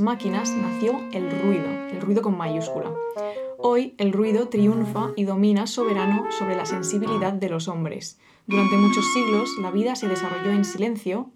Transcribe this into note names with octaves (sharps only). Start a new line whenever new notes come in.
A#3 C5
C#4
A3
C3
A#3
A#4
G#3
C4
B2
A3 F#4 B4
C3 A3 G4
G#3
G#4
E4 G4 C#6
G#4 A5
A4
C#4 F#4
A2 D#3 C#6
B3 C4 F4 C#6
C#4 F4 E6
F4 F#4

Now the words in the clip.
máquinas, nació el ruido, el ruido con mayúscula. Hoy el ruido triunfa y domina soberano sobre la sensibilidad de los hombres. Durante muchos siglos la vida se desarrolló en silencio